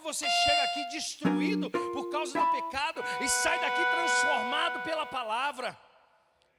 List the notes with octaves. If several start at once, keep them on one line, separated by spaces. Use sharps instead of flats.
F5
F#3 C#4 D4 A#4 G#5
F4 A#4
E4 E5 G5 A5 B5
B4 F#5